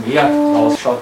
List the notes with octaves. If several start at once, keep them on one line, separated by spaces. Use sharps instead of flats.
D4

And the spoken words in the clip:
mehr rausschaut